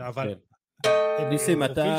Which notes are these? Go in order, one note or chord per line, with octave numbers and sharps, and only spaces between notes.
A3 D#5 G5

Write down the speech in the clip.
אבל... כן. ניסים, אתה